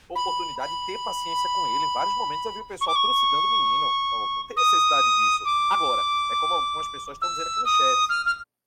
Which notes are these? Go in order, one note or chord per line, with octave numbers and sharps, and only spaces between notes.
B5
B5
C#6
D6
C#6
D#6
D6
E6
D#6
F6
F6